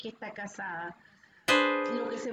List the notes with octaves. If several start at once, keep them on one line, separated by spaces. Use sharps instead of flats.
D4 G#4 B4 C5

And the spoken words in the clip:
que está casada, lo que se